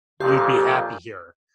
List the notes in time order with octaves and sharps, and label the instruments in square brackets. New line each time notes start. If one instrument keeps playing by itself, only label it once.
[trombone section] F2 A#2 [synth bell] G4 G6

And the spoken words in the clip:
you'd be happy here.